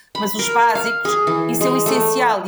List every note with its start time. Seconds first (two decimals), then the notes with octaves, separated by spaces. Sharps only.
0.15 B5
0.39 A#4
0.75 F5
1.05 G#4
1.27 E3
1.61 G#3
1.86 A3